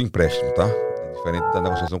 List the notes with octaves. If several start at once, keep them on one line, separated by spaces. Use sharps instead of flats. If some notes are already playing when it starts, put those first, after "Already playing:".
B2 A6 C7 C#7
A4
C#5
B5
A4 G#5 A5 F6
F2 F#5 C#6 G6